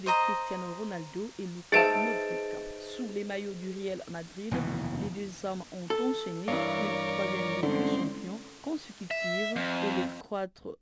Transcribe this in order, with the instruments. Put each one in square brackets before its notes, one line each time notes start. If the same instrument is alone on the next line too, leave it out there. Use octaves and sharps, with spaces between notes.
[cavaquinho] C5 D#5 A#5 D#6
[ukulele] D#4 E5 A5 [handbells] G#4 B4 C5 [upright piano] A6 D7
[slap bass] F1 D#2 B2 E3
[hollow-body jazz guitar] A4
[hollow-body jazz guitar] G2 E3 [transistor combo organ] A#4 C#5 D5 [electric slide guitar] F5
[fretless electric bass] D3 [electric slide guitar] G#3 C#4 E4 [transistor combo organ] C4
[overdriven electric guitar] E5
F2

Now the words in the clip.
de Cristiano Ronaldo et Luka Modric. Sous les maillots du Real Madrid, les deux hommes ont enchaîné une troisième Ligue des Champions consécutive et le Croate